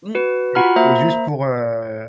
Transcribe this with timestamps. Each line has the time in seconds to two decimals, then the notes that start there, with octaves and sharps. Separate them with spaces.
0.15 F#4 B4
0.55 F4 F#4 F#5 A#5 B5 F6
0.76 A#3 C5 E5 A#5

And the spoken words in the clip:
Mm. Et, juste pour